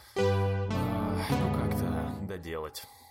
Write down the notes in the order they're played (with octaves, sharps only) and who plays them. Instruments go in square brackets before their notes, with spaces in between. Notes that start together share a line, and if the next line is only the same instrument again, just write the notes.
[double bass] G2 [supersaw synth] G4 B4
[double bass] F#1 D4 [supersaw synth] A3
[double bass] D#2 G#2 [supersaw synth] C#3 B3